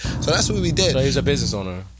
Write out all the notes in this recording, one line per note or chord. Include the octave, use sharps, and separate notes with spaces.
F1 A#1 E2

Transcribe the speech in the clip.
So that's what we did. So he's a business owner.